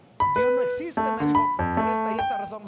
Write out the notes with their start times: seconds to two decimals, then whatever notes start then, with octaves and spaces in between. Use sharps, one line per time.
0.20 B5
0.36 B4
0.97 A3
1.20 D3
1.35 B5
1.59 F2
1.77 A3
2.19 G5